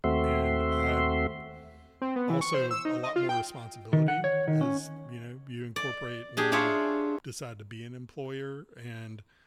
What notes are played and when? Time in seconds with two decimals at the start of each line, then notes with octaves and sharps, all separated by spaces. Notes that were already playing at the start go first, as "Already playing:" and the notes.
0.04 D#2 A3 C4 F#4 E5 C6
2.01 C4
2.16 B3
2.30 E3
2.41 C#6
2.54 C5
2.71 E6
2.85 D#4
3.04 D#5
3.16 F4
3.29 G5
3.93 D#3
4.08 F#5
4.24 C#5
4.48 D#3
4.61 C#4
5.76 D5
6.37 D4 G4 G#4
6.52 D4 F4 G#4 C#5 E5